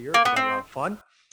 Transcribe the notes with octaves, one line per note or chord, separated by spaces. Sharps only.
A#3
B3
C4